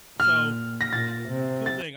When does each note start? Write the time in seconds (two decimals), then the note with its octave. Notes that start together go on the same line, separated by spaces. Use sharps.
0.19 A#2 F6
0.81 A#6
0.92 A#2 A6
1.29 C3
1.66 A6